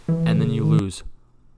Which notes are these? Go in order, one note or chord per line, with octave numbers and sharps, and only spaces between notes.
E3
C#3
D#3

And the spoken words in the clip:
and then you lose